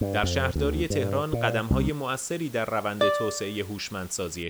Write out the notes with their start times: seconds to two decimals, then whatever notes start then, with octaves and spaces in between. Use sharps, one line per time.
0.01 G2
0.23 F2
0.55 D2
0.90 G2
1.33 A#2
1.70 C2
3.01 D5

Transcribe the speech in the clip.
در شهرداری تهران قدمهای مؤثری در روند توسعه هوشمندسازی